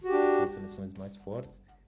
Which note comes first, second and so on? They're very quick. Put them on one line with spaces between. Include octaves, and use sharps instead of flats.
F#4 G4 D4